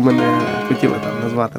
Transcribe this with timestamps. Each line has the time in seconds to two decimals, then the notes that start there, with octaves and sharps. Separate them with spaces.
0.10 D#4
0.18 G#2 F4
0.40 G#3
0.47 F#4
0.61 G#2
0.75 C#5
0.82 G#2
1.03 G#3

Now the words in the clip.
ми не хотіли там назвати